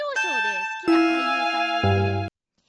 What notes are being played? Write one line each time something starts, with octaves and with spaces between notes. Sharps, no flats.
A5 G6
E4 F5 G#5 E6
G2